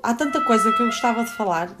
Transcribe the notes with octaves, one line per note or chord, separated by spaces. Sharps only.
E5
F5